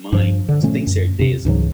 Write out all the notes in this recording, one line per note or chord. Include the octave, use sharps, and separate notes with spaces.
G2 F3
D3
A#2 F3 A3 C#4
F#2
F2 C3
C#2 G#2 E3 F#3